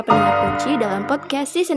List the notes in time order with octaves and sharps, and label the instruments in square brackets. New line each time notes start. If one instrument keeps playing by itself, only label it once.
[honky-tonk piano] G2 D3 F5 A#5 D#6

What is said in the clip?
pendengar Poci dalam podcast season